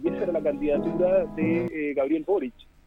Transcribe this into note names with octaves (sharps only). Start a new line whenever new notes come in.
E3 G#3 C#4 F#4 B4
D#3 G#3 B3 E4 G#4
B2 F#3 B3 E4 B4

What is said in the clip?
Y esa era la candidatura de eh, Gabriel Boric.